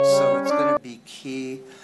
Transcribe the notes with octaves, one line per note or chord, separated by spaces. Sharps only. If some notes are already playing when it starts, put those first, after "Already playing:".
Already playing: C#3 C#5
G3
C#4
C#5
D4 D5